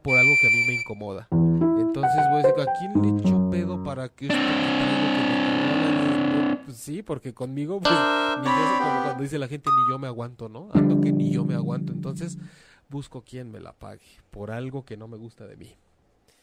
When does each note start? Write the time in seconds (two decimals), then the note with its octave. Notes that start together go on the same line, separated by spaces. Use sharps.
0.10 D7
1.32 E2
1.61 E4
2.03 F#5
2.18 F#5
2.44 C5
2.67 G5
2.95 G#2
3.24 F#2
4.30 C4 D4
7.85 D4 A#4 C5 E5
8.45 C4 C#5 D5 B5
8.80 B3 G4
9.67 D#6
10.75 D3 F3 G3 D4